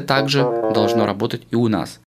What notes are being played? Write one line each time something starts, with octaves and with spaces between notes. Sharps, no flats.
A2
B2
A#2
A2
A#2